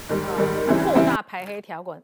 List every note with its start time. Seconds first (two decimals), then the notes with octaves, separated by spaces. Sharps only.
0.09 G#2 D#3 G3
0.38 G#2 D#3 G3
0.67 C#3 E3 G3 C4 E4
0.95 C#3 E3 G3 C4 E4